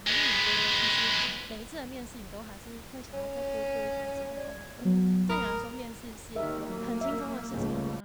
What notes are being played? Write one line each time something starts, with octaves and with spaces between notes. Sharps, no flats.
G#3 B3
C#4
D5 G#6
F#3 B3
A1 A#4 B5 D#6
D#2 D#3 A#4 E5
F#3 A#3
E5
C#2 G#2 G3 A3 A#3